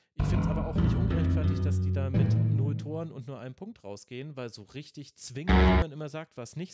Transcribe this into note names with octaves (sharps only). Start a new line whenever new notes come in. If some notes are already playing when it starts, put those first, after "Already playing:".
G1 F2
E1
A#1 E2 A2 G3
F2 D#3 E3
F#2
A2 D#3 E3 G3
C#2 F#2